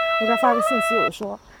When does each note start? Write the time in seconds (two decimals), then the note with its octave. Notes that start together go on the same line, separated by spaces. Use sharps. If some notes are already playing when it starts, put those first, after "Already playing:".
Already playing: E5
0.44 C#5
0.52 D5
0.59 D#5
0.66 E5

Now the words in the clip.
我给他发个信息，我说，